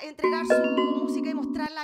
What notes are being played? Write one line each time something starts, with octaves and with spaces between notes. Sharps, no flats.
A#3 F#4
B3
C4 B4 D#5
C#4
D4 F#4